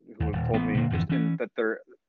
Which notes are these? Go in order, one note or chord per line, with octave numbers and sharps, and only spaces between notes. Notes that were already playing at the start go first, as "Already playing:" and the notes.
D#2
D#1
A1 B3
F1 A#2 D3 A#3
G#1 F2 D3 E3
E3 C#4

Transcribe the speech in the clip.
who have told me just in that they're